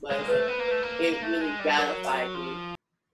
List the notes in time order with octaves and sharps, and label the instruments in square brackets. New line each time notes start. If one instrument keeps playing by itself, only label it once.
[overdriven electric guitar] G#3 [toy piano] C5 D5
[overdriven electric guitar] A#3
[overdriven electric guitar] A3 [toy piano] B4
[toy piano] C5
[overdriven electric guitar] B3
[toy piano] C5
[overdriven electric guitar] A#3
[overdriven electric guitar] A3 [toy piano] B4
[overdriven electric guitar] A#3
A#3
A3
G#3
G3
[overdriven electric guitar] F#3 [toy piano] A#4
[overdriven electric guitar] F3